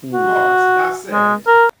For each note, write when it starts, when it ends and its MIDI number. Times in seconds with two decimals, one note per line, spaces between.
0.13 1.00 66
1.12 1.34 56
1.47 1.67 70